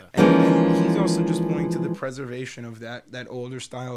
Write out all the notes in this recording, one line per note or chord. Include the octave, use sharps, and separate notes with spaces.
E3 F3 G#3 A#3 C#4 D#4